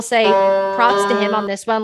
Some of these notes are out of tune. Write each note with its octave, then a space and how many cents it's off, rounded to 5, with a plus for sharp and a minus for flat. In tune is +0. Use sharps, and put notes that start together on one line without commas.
G3 -15
G3 +40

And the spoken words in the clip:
say props to him on this one.